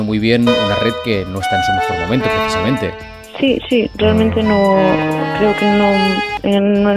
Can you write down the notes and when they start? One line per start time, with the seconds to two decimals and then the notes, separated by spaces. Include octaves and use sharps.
0.47 B4 D#5
1.41 F#5
1.78 A4
2.20 A3
3.97 F2
4.44 B5
4.73 D#3
5.17 C#4
5.46 G#4
5.90 G#4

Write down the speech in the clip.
muy bien una red que no está en su mejor momento, precisamente. Sí, sí, realmente no, creo que no, en